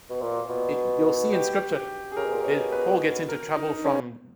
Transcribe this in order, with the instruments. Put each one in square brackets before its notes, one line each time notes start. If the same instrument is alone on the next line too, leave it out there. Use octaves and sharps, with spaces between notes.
[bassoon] B2
A#2
B2
[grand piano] G4
G4
G#4
[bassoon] C#3 [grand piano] A#4
[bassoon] B2
A#2
[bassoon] B2 [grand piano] C#5
[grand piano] B4
A#4
D#4
[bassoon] C#3 [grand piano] C#4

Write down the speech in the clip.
it, you'll see in Scripture, there, Paul gets into trouble from,